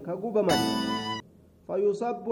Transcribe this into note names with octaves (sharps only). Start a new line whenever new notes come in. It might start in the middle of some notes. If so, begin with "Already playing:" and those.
C2 A2 F#5 A5 B5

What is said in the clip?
ka gubaman fayusabbu